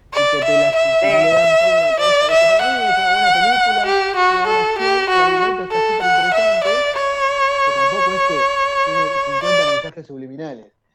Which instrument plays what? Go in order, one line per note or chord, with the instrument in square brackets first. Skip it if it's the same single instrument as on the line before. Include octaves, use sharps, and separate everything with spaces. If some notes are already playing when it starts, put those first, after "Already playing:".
[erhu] D5
E5
E5
D5
E5
F#5
G4
F#4
A4
G4
F#4
A4
F#5
E5
D5
C#5
D5